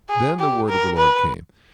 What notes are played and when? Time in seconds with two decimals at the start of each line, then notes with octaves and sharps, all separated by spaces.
0.09 G#4
0.39 G4
0.69 A#4
0.97 B4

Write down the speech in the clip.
then the word of the Lord came."